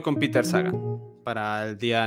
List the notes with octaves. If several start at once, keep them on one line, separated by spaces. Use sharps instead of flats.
A#2 D#4
D#4
F3
F#4
A#2 G#4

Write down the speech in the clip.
con Peter Sagan para el día